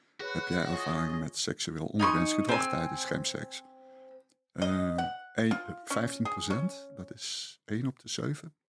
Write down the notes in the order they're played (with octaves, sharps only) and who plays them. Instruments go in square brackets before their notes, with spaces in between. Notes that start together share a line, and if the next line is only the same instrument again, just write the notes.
[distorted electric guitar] F#4 [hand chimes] G#4 C#5 [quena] B4
[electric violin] F4 D#5 [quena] G#4 [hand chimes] C#5 C#6
[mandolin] D#4 G#5 C6 C#6
C4 G#5
[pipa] D#5
F#5
F4
C#4
G#4
C#4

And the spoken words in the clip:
Heb jij ervaring met seksueel ongewenst gedrag tijdens eh, 15 procent, dat is 1 op de 7.